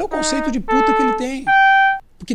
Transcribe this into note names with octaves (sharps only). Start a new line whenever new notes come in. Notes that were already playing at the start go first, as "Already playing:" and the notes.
D#4
A4
G5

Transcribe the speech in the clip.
é o conceito de puta que ele tem? Porque